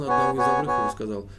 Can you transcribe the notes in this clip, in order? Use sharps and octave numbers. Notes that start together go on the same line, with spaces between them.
B3 F#4 C#5 G#5
B3 F#4 C#5 G#5
B3 F#4 C#5 G#5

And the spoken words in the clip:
на одного из Аврыхов и сказал,